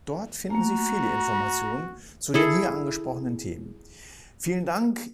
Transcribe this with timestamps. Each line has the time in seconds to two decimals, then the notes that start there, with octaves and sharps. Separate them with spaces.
0.50 A3 A#3 F#4 A#5
2.34 E4 G#4 A4